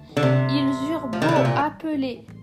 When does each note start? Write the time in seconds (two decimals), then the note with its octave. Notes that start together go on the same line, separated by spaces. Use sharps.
0.17 D3
0.23 C3
1.13 F3
1.22 D#3
1.29 D3
1.36 C3
1.45 A#2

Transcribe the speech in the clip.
Ils eurent beau appeler,